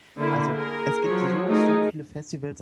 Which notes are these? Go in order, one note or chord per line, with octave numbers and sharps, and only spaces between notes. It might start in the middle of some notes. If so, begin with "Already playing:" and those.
D3 A#3 E4
G#4 A#4
F3 F#3 C#5
A3 D#4 G#4 A#4